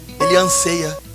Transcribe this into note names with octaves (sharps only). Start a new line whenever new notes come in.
C#5